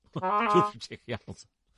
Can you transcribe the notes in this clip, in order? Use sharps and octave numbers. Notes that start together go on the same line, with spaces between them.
F#3
G#3
A#3
G#3